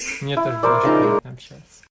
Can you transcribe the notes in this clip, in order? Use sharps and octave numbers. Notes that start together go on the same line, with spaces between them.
E4
A#4 C5 D5
C#3 F3 D#4
G#3